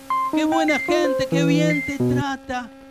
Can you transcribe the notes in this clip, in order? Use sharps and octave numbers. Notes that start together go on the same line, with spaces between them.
C6
D#4
G5
C7
F4
C5
E3
C7
B2